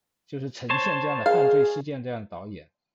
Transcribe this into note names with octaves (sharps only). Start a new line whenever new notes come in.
C5 C#5 A5
G#4 F5